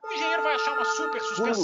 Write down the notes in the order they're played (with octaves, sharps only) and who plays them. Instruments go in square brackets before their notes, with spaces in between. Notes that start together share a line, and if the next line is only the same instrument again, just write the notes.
[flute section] A4 A5 D#6 F6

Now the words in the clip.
Um engenheiro vai achar uma super suspensão.